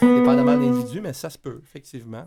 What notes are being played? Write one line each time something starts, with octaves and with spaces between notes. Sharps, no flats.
B3